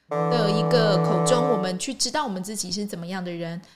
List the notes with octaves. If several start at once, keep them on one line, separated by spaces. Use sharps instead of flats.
D3 E3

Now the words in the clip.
的一个口中，我们去知道我们自己是怎么样的人。